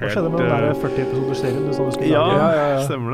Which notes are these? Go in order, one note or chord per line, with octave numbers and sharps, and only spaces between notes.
F#1 C#4 G4